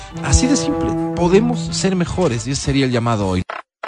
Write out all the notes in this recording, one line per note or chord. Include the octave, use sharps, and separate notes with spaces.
E3